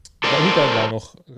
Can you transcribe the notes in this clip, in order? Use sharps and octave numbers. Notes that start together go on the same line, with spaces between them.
A4 A#4 C5 D5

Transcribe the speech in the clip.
waar, hoe kan ik nou nog